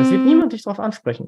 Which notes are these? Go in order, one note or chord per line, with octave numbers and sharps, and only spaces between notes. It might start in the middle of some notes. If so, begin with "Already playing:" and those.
Already playing: C4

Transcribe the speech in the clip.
Es wird niemand dich darauf ansprechen.